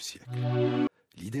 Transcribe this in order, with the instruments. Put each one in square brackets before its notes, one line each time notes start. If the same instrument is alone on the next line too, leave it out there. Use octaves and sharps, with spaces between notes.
[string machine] B2 D4 F#4